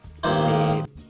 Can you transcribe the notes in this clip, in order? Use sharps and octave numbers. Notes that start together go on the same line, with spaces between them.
G2 A#2 D#3 C5